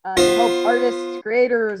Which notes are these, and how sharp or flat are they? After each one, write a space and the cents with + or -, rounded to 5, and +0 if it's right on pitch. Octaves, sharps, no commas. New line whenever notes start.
B3 -5 F4 +0 C5 +25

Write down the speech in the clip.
uh, to help artists creators